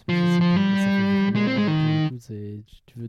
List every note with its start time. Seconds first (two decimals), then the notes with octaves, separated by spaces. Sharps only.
0.09 F3
0.41 F3
0.56 G3
1.36 G#3
1.47 C4
1.57 G#3
1.68 D#3